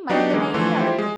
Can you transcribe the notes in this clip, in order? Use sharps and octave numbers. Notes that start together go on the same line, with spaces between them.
F#3 B3 D4 D#4 G4 D5
D3 E3 G#3 A#3
D3 E3 F3 A3 C6
E4 F4 G4 C5
G#3